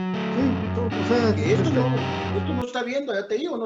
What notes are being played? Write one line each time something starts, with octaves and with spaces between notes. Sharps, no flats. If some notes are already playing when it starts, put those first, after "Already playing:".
Already playing: F#3
A3
F#2
F#2
G2 D4 F#4
G2
C3
C3
F#2 D#4 G4
F#2